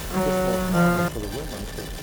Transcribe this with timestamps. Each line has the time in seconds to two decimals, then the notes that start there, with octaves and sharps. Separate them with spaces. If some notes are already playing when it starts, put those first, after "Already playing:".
0.11 F#3
0.72 F3